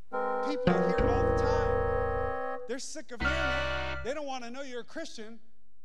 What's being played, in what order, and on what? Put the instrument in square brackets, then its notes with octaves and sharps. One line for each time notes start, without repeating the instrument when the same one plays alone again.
[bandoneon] G#3 C4 A#4 [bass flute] B4
[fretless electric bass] F3 F#3 [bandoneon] C4 C#5 D#5 [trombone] A#4
[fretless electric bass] E1 A1
[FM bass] C2 [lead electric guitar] D#4 F#4 [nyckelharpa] D5 F#5 [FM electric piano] F6 B6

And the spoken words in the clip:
people hear it all the time. They're sick of hearing it. They don't want to know you're a Christian.